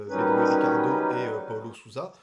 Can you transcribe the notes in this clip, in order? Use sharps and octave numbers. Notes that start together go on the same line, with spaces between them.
D#3 F#3 G3 C#4 D#4 B4